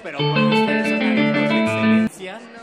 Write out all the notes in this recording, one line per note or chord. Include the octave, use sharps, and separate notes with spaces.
D3 A4
A3 C5
A3 A4
A3 D4
A3 D4
A3 C4
D3 D4
A3 D4
A3 E4
A2
A3